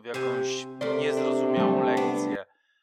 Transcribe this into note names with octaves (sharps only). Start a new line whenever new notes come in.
C3 G4 C5 G#5
C3 A3 A#4 D5 C6
D4
G3 A3
B3 D4